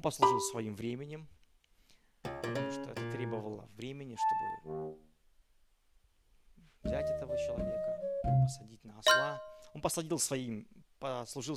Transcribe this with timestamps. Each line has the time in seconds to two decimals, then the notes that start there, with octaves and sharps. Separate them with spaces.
0.22 G4 A#5 B5
2.25 C#2
2.44 A#2
2.55 C#3
2.97 A#2
4.18 A5
4.64 D#2
6.85 D#2 D#5
7.29 D5
7.58 F3 F#3 D#5
8.01 C#5
8.24 C#2 C3 F5
9.07 D#5 C6 F6 G6